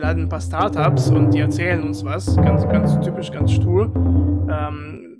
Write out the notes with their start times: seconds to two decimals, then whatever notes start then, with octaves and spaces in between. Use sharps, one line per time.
0.03 F2
0.59 G2
0.78 D3
0.87 C3
0.97 B2
1.06 G#2
1.15 G2
1.72 G2
2.28 F2 G#2
2.37 D3 F3
2.46 D#3 G3
2.70 F3 G#3
2.83 D3 F3
3.40 F2 G#2
3.96 F2
4.06 F2
4.15 G2